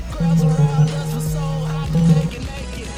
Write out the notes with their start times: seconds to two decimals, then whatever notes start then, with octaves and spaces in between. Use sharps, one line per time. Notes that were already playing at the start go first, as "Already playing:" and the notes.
0.20 E3
0.39 D#3
0.58 D3
0.78 D#3
1.95 E3
2.09 D#3